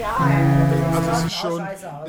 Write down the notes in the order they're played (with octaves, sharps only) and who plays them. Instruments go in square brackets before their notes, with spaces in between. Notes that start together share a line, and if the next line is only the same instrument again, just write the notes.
[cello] C#3 [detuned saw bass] E3